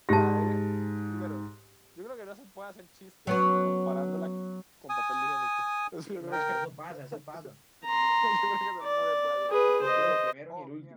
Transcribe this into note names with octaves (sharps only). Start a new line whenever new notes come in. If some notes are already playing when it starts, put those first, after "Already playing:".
G#2 G4 A5 A#6
F#3 B3 C#4
G#5 D#6
A#4 G5
A#5 C6
D5
G#4 B4
C5 D#5